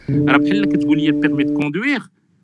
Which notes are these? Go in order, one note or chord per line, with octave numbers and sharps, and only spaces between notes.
C#3
D3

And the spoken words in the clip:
راه بحال كتقول لي ال permis de conduire